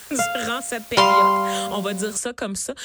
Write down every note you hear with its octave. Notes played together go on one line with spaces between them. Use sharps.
F5
G3 F5 C6